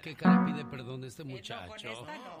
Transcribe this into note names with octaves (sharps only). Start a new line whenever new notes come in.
F#3 A#3 B3